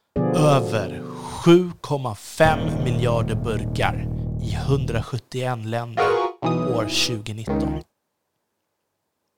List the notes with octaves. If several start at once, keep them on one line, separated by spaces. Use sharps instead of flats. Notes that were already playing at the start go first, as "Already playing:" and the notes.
B2 D3 F3 B3 G#4 D5
D#1 G#2 D#3
F4 F#4 G#4 A#4 B4 C#6
B1 E3 D#6
C#2 D#3